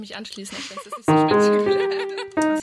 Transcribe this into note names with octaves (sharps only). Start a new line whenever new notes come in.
D#3
G#3
G4
D#4